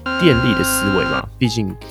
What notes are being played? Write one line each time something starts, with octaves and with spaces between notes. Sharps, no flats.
C4 F6